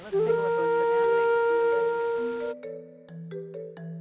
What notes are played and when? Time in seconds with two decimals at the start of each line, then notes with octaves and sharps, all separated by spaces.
0.12 G4
0.19 A4
0.28 A#4